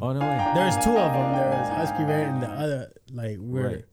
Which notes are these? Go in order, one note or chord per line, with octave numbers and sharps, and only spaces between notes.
D4 F5 G#5
G5 A#5
D4
F5 G#5
A#3
F5 G#5
A#3 D#5 G5
D5 F5
D4
D#5 G5
G#2
F5 G#5
D#4 G#5
G5
F5 G#5
G#2
D#5 G5
D#4
D#4